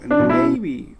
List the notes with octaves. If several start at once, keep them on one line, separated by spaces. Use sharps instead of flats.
D4
B2
E4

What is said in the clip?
and maybe,